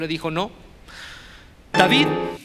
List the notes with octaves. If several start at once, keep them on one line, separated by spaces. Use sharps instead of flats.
F2 D#3 E3 G#4 C5 D5 A5